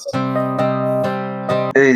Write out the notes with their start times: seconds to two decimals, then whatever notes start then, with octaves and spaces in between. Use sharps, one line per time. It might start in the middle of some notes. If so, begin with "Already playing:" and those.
0.13 C3 G3 C4
0.36 D#5
0.59 C3 G3 C4 D#5
1.04 C3 G3 C4
1.49 C3 G3 C4 D#5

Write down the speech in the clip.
siis? ei